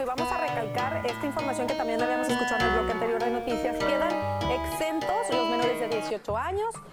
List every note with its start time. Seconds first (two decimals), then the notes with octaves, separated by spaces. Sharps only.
0.18 B3
0.48 D3
0.78 A2
1.08 A2
1.39 D#4
1.69 D#4
1.99 B3
2.29 B3
2.60 F#3
2.90 B2
3.20 A#3
3.50 D#4
3.80 G3
4.10 G#4
4.41 E4
4.72 G#4
5.01 G3
5.32 E4
5.62 D#3
5.92 C#4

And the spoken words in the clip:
Y vamos a recalcar esta información que también habíamos escuchado en el bloque anterior de noticias. Quedan exentos los menores de 18 años,